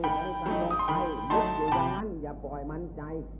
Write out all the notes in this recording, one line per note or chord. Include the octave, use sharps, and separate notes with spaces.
D#3 G5 B5
F#3 A3 D#4
D#6
C6
D#3 G5 B5
F#3 A3 D#4 A5 C6
A5
C3 G5 B5